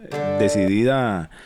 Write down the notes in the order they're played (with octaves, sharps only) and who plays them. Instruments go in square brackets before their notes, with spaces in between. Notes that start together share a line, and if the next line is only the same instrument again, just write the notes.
[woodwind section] D3 [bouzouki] G3 D4 A4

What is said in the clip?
decidida